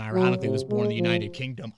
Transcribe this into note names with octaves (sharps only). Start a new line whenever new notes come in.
F#3
C3
G#3
F3